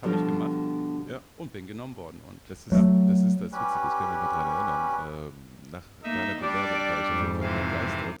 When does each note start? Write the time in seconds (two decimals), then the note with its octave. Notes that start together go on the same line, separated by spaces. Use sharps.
0.03 B2 D3 F3 G3
2.72 F#3 A3
3.52 G3 C#4 G4 B4
6.03 A#3 D#4 E5
6.41 G3 D4 D5
7.09 F2 G#2
7.41 C3 E3 F5